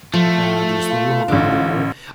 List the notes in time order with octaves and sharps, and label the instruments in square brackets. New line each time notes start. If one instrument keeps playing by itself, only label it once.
[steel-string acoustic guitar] F3 [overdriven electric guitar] A3
[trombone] F4
[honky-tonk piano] A1 D3 [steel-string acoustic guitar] D4